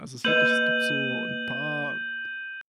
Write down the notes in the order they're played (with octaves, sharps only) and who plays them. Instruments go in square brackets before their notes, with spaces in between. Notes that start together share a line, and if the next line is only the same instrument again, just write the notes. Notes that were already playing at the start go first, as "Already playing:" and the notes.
[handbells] A#3 B4 D#5 [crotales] G6 D#7 F#7